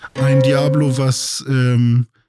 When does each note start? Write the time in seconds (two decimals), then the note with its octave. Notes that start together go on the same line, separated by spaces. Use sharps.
0.15 C#3 C4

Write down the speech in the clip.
ein Diablo, was ähm,